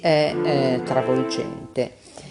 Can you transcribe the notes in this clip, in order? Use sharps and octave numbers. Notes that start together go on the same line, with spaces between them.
D3 F3 B3
C4 E4 A4